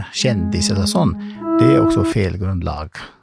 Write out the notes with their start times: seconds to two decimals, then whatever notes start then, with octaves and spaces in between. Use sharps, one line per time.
0.19 G#3
1.39 E4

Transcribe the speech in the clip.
kjendis eller sånn, det er også feil grunnlag